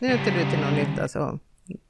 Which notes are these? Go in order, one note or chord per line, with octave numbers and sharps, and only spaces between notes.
C#3 G3